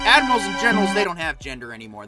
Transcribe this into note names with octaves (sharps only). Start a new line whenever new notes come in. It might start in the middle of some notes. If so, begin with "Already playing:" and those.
Already playing: C#4 G5 B5
C#4
G3